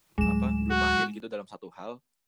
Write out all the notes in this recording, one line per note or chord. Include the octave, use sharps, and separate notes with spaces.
D2 A2 F#3 G#3 E7
F#4